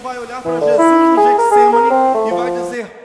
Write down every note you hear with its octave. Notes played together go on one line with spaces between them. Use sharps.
E3
D3
E4
G#4
A#4
G#4
A#4
C4
A3
F3